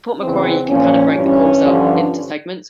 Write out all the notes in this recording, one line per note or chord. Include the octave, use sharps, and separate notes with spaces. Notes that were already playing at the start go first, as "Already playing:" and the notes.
E2 C#3 E3 C4
A#2 F3 C#4
G2 E3 C#4
G2 D3 F3